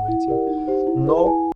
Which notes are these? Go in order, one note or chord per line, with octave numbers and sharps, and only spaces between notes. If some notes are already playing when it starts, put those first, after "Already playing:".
Already playing: F#5
E4
G4 A#4 D5
D#4
G4 C5
E4
G#4 B4
A5
E4 G#5